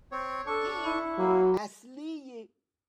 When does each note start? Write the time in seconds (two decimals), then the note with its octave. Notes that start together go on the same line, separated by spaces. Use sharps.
0.12 C4 C#5
0.47 D4 A4 C#6
0.84 E4
1.18 F#3 A#3